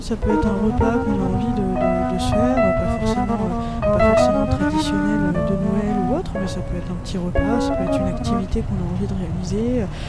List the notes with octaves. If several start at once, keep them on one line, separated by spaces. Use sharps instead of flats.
B4
D#4 A#4
A3
A3
B3
C4 A#4
C4
C#4
C4
B3
D#5
E5
D#5
E5
A#3
A3
B3
A#3
A3
B3
A#3
G#3 D#5
A3 E5
E5
B3 D#5
C#4
C4
D4
D#4
D4
A3 D5
A3
B3
C#5
C#4 C#5
B4
E5
C4
C#4 D#5
C4
A#3
B3
A#3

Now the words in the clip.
ça peut être un repas qu'on a envie de, se faire, euh, pas forcément, euh, pas forcément traditionnel euh, de Noël ou autre, mais ça peut être un petit repas, ça peut être une activité qu'on a envie de réaliser,